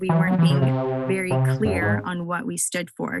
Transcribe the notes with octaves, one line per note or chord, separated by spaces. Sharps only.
E3
F#3
E3
C#3
C3
C3
F#2
G#2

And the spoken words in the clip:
we weren't being very clear on what we stood for.